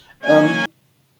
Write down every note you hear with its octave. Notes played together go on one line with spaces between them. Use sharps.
F#3 A#3 C#4 G#5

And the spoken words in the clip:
Ähm,